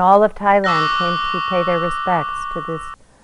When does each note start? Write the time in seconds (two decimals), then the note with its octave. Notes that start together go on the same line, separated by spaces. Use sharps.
0.64 C#6 D6 E6 F#6 A#6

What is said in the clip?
all of Thailand came to pay their respects to this